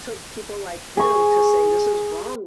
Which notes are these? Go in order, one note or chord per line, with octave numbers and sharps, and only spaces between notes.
G#4 C#6